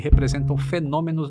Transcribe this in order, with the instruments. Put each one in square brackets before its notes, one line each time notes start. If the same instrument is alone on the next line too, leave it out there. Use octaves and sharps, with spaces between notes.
[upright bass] C#3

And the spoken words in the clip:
representam fenômenos